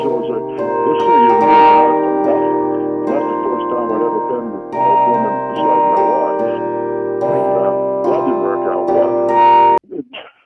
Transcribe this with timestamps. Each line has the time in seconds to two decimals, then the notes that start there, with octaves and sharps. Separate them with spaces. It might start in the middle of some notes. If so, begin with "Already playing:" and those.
Already playing: C3 D#3 A#3
0.57 A#2 A#3 C5
1.00 A#4
1.29 G4
1.41 D#3 G3 C4 A#4
2.24 A#2 A#3
3.07 A#2 F3 A#3 C5
3.89 D#3 A#3
4.72 C3 G3 C4 A#4
5.14 C5
5.56 D#3 G3 A#3 A#4
5.97 G4
6.39 A#2 G3 A#3
7.21 C3 G3 C4
8.04 C3 G3 C4 F4
8.87 A#2 G3 C4 G4
9.28 A#4